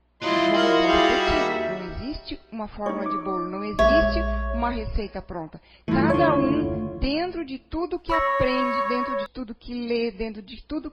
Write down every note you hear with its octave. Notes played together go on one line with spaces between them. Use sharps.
F#3 G3 E4 F4 D#5 C6
F#4 A#4
G3 G#4 F5
D#2 D#4 E5
D#4 C#5
D6
A#1 G#3 C#5 E5
G2 E3 A3 E4 F4
F#1 D#2 D3 C#5
C#5 B5 E6 A#6